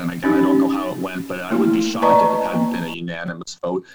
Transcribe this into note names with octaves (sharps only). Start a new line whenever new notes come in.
C#4 D#4 G4
A3 A#3 E4
B4 D5 D#5 A5 A#5 C#6
A#3